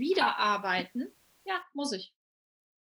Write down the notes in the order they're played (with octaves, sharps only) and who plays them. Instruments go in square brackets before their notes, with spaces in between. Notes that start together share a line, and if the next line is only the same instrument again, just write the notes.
[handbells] G#5 A#5 C6 F#6 G6